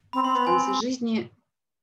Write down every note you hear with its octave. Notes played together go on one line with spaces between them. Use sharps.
C4 B5
C4 C6
B3 B5
C4 G#5